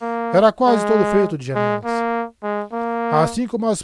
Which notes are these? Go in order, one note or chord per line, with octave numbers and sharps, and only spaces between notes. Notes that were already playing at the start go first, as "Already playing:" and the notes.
Already playing: A#3
G#3
G#3
A#3
G#3
A#3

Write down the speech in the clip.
era quase todo feito de janelas assim como as